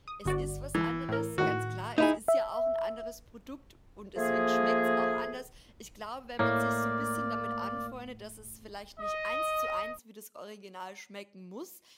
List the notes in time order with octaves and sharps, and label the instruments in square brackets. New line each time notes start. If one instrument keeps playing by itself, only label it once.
[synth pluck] D#6
G1 F#4 D5
[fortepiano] E3
[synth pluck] A2 A#4
[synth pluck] A2 D#3 [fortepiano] F#4
[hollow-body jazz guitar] D#4 E4 G#4
[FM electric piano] E5
[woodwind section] F3 A3 A#3 G#4
[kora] A2 [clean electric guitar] A#3 [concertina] D5
[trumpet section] D#5